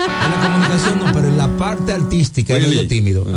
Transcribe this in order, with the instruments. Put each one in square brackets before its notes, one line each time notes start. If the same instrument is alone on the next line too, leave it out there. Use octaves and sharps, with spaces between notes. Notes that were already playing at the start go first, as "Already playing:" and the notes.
[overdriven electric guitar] F#3 D4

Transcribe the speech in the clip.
En la comunicación no, pero en la parte artística es medio tímido.